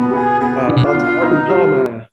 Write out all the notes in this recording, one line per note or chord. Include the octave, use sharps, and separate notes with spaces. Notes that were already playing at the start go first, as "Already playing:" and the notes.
Already playing: B2 B3
G4
B3 G#4
B3 G#4
D4
F4
B2
F4
B3 D#4
G3 F4